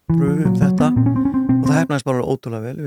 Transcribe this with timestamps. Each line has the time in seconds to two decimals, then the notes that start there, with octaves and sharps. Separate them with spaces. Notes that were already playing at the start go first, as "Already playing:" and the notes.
0.10 E3
0.27 F3
0.45 A#2 F#3
0.62 F#3
0.80 B3
0.96 A#2 C4
1.06 C#4
1.16 C4
1.25 C#4
1.34 C4
1.49 B2 C4
1.66 C4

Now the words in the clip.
pröfum þetta og það hefnaðist bara ótrúlega vel.